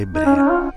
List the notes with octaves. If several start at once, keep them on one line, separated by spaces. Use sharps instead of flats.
D#4
C#4
C#4
F4